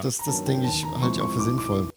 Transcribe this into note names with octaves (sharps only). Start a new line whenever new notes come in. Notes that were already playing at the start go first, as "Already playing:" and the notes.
A#5
G2 D#3 F#3 A#3 C#4 A5
G5
E1 D#2 D#3 A5
A#5
F2 C3 E3 G#3 C4 C#6
C#6
B1 A2 E3 D6
D6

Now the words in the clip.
Das, das denke ich, halte ich auch für sinnvoll.